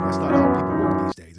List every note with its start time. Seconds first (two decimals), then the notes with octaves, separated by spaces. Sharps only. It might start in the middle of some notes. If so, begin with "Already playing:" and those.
Already playing: F#2 E3
0.26 D#4
0.30 F#2 E3 C#4
0.43 B3
0.70 D#4
0.82 F#2 E3